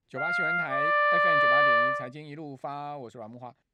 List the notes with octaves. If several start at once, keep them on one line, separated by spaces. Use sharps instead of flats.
F5
D5